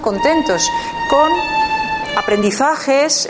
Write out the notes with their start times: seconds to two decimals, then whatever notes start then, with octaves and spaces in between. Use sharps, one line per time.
0.15 A#5
0.96 A#5
1.38 A5
2.07 D5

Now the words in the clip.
contentos con aprendizajes,